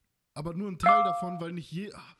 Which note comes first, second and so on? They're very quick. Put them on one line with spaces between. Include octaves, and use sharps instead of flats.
E6 F5 D6